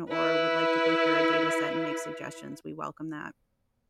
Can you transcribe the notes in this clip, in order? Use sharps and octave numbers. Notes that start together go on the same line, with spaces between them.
E4 B4